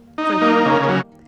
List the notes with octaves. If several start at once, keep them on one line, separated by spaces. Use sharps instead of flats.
D#4
A#3
C#3
F#3